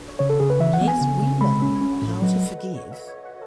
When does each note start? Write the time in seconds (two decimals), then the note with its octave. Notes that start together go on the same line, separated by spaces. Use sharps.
0.19 C#3 C#5
0.30 A4
0.40 C#3 G#4
0.50 B4
0.60 E3 E5
0.73 F#5
0.81 B3
0.88 G#5
1.01 C#3
1.22 C#3
1.41 G#3 B5
1.62 C#4
1.81 C#4
2.02 A2
2.22 F#3